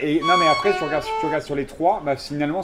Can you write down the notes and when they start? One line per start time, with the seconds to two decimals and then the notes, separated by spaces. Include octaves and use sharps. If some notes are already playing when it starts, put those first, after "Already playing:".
0.23 C#6
0.65 F#4
1.05 A4